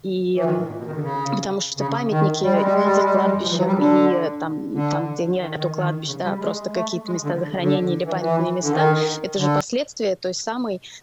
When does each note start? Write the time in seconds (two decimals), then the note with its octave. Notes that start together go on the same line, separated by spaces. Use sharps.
0.36 E3
0.45 D#3
0.56 A2
0.67 A#2
0.78 B2
0.86 D#3
0.95 D3
1.02 C#3
1.77 C#3
2.10 D#3
2.43 G3
2.53 G#3
2.63 G3
2.74 G#3
2.84 G3
2.94 G#3
3.04 G3
3.14 G#3
3.25 G3
3.42 F3
3.50 E3
3.58 F#3
3.67 G3
3.76 D3
4.75 D3
5.41 D#3
5.58 D#3
5.74 D#3
6.07 C#3
6.23 G3
6.40 G#3
6.73 A3
7.07 G#3
7.23 D3
7.39 D3
7.51 C#3
7.61 D3
8.05 E3
8.21 E3
8.62 D3
8.71 D#3
9.38 D3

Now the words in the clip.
И потому что памятники и на этих кладбищах, и э, там, там где нету кладбищ, да, просто какие-то места захоронения или памятные места, это же последствия той самой